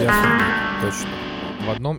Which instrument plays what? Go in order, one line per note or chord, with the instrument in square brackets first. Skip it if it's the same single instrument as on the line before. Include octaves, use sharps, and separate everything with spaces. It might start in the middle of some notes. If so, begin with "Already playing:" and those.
Already playing: [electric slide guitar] G3 B3 D4 F#4 A4
[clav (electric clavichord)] G#3
A#3
[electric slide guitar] G3 B3 D4 F#4 A4 [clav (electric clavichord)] A3
[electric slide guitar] G3 B3 D4 F#4 A4
G3 B3 D4 F#4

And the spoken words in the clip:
Левиафане, точно. В одном